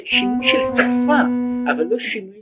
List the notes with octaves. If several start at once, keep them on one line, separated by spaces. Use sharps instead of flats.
B3
C4
B3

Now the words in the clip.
שינוי של שפה, אבל לא שינוי